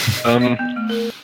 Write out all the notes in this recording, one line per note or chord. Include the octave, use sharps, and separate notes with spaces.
D#5
D#5
B3
A3
A#4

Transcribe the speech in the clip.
ähm,